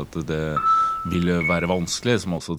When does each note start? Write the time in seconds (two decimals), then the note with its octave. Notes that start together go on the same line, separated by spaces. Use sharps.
0.56 E6
1.41 C#7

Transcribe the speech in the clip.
at det vil være vanskelig, som også